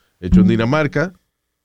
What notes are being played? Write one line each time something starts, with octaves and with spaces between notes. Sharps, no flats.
F#3